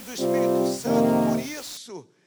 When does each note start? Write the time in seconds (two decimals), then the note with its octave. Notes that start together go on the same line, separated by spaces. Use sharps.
0.18 C3 G3 C4 F4
0.85 F2 C3 D#3 A#3